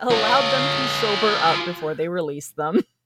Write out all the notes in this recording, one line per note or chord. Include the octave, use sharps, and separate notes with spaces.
F4 C#5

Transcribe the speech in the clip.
allowed them to sober up before they released them.